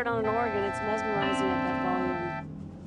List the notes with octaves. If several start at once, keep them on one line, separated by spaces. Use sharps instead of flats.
E5 G5 A5
C4 D4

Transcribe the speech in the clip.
it on an organ. It's mesmerizing at that volume.